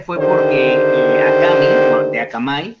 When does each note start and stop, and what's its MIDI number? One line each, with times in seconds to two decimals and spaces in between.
0.18 2.32 50
0.18 2.32 51
0.18 2.32 67
0.18 2.32 72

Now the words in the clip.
fue porque eh, Akami, de Akamai,